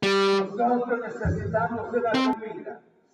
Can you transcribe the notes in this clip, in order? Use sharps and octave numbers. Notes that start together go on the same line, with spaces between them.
G3
C4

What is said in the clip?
Nosotros necesitamos de la comida